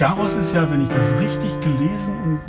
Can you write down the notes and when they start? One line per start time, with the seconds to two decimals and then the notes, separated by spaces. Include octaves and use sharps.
0.16 E3 G3
0.53 E3
0.90 D3 F3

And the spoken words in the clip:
daraus ist ja, wenn ich das richtig gelesen und